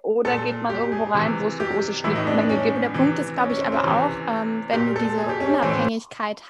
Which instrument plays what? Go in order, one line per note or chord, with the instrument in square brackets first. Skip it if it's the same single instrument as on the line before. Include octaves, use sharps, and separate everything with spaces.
[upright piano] A#2 A4
G4
G#4
C3 E3
G4
A2 E3 E4
D#4
D4
D4
C#4
C3 E3
C#4
C#4
C4
C#4
C3 E3
A#2 G4
A4
G#4
G4
C#4
C#4
A2 E3 C4